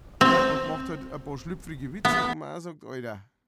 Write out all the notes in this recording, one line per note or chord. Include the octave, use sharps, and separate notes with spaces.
C4
B3